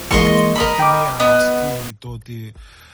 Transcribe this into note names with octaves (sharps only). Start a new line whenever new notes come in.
E3 G#3 A#3 D#5 C6 C#6
A#4 D#5 B5
G5 D6
B3 D#5